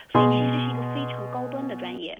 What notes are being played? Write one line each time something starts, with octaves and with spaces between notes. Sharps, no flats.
B2 G#4 C6